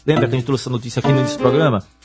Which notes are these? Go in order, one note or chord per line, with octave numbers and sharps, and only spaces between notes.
A#2 E5 D#6
C#3 A#3 D4
C4 G#4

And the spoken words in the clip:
Lembra que a gente trouxe essa notícia aqui no início do programa?